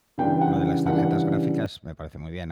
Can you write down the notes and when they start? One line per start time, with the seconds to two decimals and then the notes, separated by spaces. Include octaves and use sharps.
0.18 C#3 E3 G3 D4 G5
0.41 F#5
0.86 C#3 E3 G3 D4 F#5